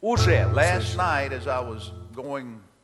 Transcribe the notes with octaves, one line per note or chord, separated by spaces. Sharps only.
F2 A2 E6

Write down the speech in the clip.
Уже Last night, as I was going